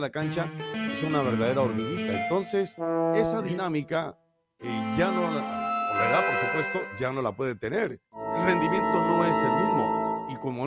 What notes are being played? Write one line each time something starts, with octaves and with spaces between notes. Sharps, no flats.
D#3
A4
A3
C#4
C#4
A2
G3
A2
A4
A3
F5
E3
A3 C4
F5 E6
G3 B4 C5
A1 A2 D#3 E5 A5 A#5